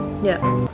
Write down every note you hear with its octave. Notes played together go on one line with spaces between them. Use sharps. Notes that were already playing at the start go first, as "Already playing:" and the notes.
Already playing: D3 G3 D4 D6
B2 G3 B3 D4 C6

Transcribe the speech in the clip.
Ja.